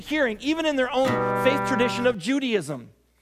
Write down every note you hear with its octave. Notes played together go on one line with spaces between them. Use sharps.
B2 G3 B3 D#4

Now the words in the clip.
hearing, even in their own faith tradition of Judaism.